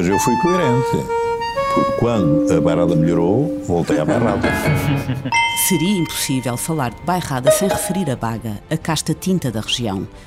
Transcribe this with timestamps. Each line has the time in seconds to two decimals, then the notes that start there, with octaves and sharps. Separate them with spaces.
0.12 A5
0.46 D6
0.62 A#4
1.08 A#4
1.41 A#5
1.56 C#5
2.15 D4 C5
4.11 E2 A#2 D3
4.29 E2
4.43 C2 F#2 A3 G#6
4.64 G#1 F#2 C#7
5.32 A#5 C7 G7
7.47 D#5
7.71 G#5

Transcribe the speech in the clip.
Mas eu fui coerente. Porque quando a bairrada melhorou, voltei à bairrada. Seria impossível falar de bairrada sem referir a baga, a casta tinta da região.